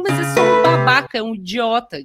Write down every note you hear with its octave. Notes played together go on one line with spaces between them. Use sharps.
C#3
A3 B4
C3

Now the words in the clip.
mas é só um babaca, é um idiota.